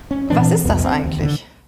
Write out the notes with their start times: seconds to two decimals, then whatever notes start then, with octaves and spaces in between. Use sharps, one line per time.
0.11 C#4
0.30 A#2 E3 C4 D4
0.64 C2 F2 B3
0.84 C4
1.04 D#2
1.21 D3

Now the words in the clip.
was ist das eigentlich?